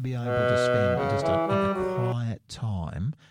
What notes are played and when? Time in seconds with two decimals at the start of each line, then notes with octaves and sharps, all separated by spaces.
0.18 B2
0.96 C#3
1.22 E3
1.47 G3
1.74 F#3